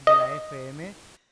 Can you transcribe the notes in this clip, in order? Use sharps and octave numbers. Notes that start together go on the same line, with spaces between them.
D#5